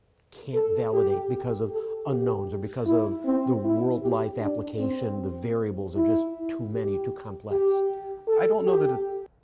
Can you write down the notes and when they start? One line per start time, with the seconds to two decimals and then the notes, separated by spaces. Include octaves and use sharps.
0.54 A4
0.93 G4
1.32 G4
1.71 A4
2.09 G4
2.86 E4
3.25 C4
3.64 E4
4.02 G4
4.41 D4
4.79 C4
5.96 E4
6.74 G4
7.51 G4
8.28 A4
8.67 G4